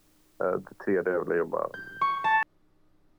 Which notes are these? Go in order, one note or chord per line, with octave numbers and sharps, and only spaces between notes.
G6
C#6
A5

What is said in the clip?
eh, det tredje är väl att jobba